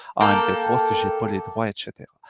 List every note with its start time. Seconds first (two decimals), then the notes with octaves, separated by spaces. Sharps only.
0.21 A#3 A4 G5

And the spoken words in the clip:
en MP3 si je n'ai pas les droits, etc.